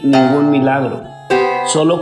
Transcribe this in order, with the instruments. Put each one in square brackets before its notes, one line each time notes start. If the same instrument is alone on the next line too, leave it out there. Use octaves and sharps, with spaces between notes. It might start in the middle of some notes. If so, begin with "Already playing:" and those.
[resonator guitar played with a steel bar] A#2 [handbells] E5 G5
[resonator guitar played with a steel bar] B3 G4 C5